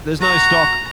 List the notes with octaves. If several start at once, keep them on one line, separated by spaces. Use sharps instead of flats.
F#4 A#5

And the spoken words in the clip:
There's no stock